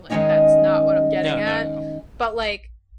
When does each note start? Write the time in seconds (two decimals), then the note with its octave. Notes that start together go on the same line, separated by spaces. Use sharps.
0.10 D#3 G#3 C4 C#4 D#4 D#5